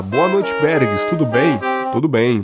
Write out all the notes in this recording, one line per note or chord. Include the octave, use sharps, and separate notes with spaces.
E4 C5
C#4 A#4
D#4 G#4
C#4 G4
C4 G4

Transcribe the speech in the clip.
Boa noite, Bergs. Tudo bem? Tudo bem.